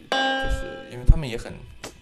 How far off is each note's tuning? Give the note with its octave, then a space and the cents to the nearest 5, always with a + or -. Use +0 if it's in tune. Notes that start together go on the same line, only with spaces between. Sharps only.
C4 +35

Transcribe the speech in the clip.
就是因为他们也很，